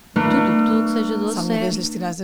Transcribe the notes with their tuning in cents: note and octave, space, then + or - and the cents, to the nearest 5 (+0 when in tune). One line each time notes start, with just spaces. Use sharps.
A3 +40 D4 +45 B4 -35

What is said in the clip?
tudo, tudo que seja doce. Se alguma é... vez lhes tirasse.